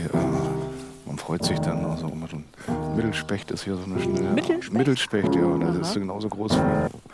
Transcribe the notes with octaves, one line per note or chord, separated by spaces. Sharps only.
C2 C3 D#3
F1 D#2 D#3
D#2 D#3 A#3
F2 C3 G3
C#2 C#3 F3 A#3 C#4
F1 D#2 D#3 G#3 C4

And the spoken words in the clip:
Äh, man freut sich dann also immer so ein Mittelspecht ist hier so eine schnelle. Mittelspecht? Mittelspecht, ja. Das Aha. ist genauso groß wie,